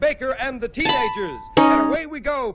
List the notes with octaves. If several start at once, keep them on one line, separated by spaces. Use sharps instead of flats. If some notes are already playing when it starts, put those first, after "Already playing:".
A5 B5
C#4 D#4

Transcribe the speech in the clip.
Baker and the Teenagers. And away we go.